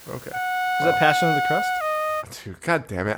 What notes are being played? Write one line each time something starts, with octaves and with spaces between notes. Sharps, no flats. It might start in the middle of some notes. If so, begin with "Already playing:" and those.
F#5
D#5